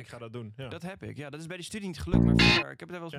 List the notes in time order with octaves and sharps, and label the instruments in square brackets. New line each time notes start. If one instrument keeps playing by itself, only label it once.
[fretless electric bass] A#1
[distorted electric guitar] F4 G#5